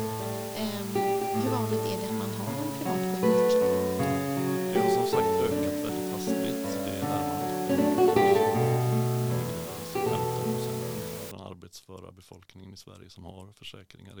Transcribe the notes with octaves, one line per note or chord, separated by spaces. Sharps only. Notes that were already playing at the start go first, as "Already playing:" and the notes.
Already playing: A2 A4
G3
A2
G3 G4
G4
A2
A4
G3 A4
A2
C#3
F#3
A3 B4
F#2
C#3
F#3
A3 G4
F#2 A4
D3 D4
F#3
A3 C#4
G2
D3
F#3
C#4
A3 D4
F#4
A4
G2 G4
A4
B2
A3
E2
E2
G4
B2 A4
A3
E2